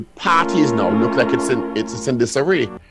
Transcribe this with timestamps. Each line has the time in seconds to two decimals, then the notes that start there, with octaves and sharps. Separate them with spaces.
0.23 A3 C#4 F4 A#4
2.36 F#3 A#3 D4 F#4